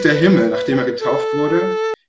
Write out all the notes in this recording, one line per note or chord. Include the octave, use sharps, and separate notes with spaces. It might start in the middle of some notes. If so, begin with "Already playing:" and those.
Already playing: B4
A4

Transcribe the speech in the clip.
der Himmel, nachdem er getauft wurde.